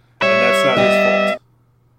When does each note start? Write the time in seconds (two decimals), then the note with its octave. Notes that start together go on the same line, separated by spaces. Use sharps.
0.22 G3 C#5 E5
0.77 G3 B3 G4 D#5